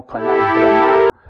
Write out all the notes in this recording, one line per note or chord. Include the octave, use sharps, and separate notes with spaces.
E4 G4 A4
A#4